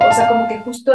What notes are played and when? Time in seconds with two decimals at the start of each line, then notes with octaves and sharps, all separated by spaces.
0.01 F5
0.10 A5
0.20 F5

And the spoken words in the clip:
o sea, como que justo